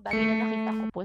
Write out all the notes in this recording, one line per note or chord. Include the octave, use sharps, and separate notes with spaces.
A3 C#7